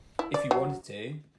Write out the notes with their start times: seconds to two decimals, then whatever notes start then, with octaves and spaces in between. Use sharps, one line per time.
0.19 E4
0.34 D5
0.51 F#3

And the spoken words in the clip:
if you wanted to,